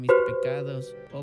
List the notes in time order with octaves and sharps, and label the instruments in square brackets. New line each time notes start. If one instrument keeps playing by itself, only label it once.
[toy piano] F#4 G4 B4 C5